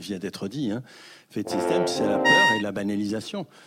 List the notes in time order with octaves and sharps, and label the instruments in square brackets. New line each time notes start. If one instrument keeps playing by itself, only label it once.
[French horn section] F2 A2
D#2 D3 C4
[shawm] A#5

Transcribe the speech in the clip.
vient d'être dit. Hein. L'effet de système, c'est la peur et la banalisation.